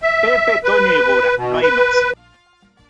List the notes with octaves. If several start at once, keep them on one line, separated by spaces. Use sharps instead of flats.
E5
B4
B2
B4